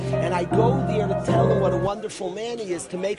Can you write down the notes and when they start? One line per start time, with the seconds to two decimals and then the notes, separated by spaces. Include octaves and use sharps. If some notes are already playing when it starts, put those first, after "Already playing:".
Already playing: C2 C3 F3
0.13 D#5
0.51 C2 C3 F3 F5
0.89 D#5
1.00 F5
1.11 D#5
1.28 C2 C3 F3 C5
1.39 C#5
1.50 C5
1.66 C#5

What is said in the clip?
And I go there to tell him what a wonderful man he is to make